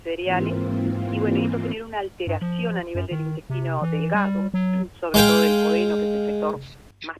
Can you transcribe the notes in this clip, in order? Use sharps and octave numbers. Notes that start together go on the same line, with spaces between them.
G#2 E3 A#3 C4 F4
G2
F3
F#2
D#3
C3
E3
G3
F#3
G#3 F5 G5